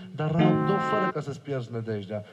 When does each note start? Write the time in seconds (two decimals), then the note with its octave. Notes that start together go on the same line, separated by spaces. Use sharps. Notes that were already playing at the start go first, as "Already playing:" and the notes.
Already playing: F#3
0.38 D#3 A3 C4 D#4 F#4